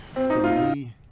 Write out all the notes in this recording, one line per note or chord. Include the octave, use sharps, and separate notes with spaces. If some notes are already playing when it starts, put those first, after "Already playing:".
C4
D#4
F4